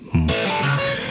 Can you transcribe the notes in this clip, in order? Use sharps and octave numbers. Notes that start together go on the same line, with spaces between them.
E3 A3
G3 A4
C#2
B1 C#5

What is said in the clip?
Hm.